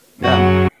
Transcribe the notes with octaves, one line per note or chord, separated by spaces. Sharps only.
F#2 C#3 F#3 F#4